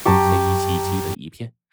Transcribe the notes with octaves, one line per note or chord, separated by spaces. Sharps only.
F#2 G4 A5 A#5 C#6